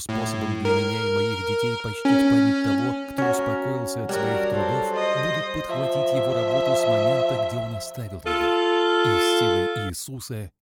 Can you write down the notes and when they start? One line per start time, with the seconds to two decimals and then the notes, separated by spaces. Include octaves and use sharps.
0.09 A2
0.65 A#4
2.05 C#4
3.18 C#4 F#4 A#4
4.09 F#3 G3 D4 F#4 A#4
4.55 A4 C5
4.95 C5 D#5
5.69 F3 E5
8.26 F4 A4